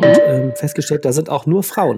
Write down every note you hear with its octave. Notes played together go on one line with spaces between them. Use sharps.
D5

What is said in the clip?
und ähm, festgestellt, da sind auch nur Frauen.